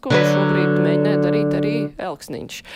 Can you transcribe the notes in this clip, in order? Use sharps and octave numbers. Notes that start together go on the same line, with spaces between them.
D3 F#3 B4